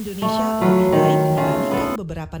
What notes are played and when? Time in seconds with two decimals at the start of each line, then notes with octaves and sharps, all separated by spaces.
0.22 A3
0.61 F#3 F4 B4
0.92 D#3
1.37 C#3 A3 F4
1.71 B3 A4